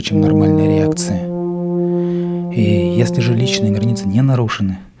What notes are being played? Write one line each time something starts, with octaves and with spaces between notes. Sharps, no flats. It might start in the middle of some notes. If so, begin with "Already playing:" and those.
D#3
F3
F3
G3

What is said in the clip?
чем нормальная реакция. И если же личные границы не нарушены,